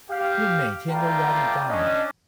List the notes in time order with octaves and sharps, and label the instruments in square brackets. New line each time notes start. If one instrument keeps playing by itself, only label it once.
[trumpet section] G4 F5
A3 F4 B4 D5 G5 A#5
C#4 D4 D#5